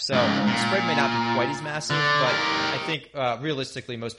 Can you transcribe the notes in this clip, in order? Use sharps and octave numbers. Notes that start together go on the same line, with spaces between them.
C#2 G#2
A#2
D3
G4 A#4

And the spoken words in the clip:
So the spread may not be quite as massive, but I think uh, realistically, most